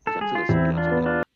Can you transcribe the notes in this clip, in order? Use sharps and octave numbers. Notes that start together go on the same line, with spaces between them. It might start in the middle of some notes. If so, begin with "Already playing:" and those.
A4
G#4
F4
E2 C4 E4
D4 F4
B3
D4 F4